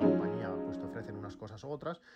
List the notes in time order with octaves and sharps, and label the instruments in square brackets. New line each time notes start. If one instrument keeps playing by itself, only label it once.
[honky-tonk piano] F3 F#3 G#3 C#4 D#4